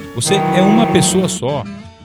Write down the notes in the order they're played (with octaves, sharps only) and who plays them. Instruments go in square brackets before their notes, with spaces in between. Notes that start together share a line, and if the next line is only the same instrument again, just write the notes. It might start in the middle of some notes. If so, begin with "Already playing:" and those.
[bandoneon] D#3 [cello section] E3 F#3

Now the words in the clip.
você é uma pessoa só,